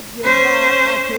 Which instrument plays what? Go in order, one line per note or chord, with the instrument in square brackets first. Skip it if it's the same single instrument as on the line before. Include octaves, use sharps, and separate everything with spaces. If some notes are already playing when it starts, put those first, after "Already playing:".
[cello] C#4 C5